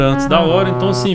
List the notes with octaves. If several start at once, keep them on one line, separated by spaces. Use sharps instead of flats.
C#4
F#3
B2